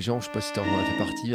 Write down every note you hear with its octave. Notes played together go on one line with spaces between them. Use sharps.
D4
A1 D#4 A#5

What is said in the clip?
gens, je sais pas si tu en as fait partie,